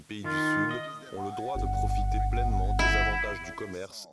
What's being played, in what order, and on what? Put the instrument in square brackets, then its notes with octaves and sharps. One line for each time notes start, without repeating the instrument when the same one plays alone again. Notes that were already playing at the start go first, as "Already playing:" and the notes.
[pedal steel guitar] D#3 [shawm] F4
[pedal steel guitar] D#5
[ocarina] F#5
[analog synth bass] G1
[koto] E4